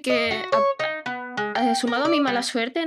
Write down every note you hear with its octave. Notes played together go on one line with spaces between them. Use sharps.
D#5
F#4
C#5
D#4
B3
G#3
G5
A#4
D5
G3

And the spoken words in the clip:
qué. Sumado a mi mala suerte,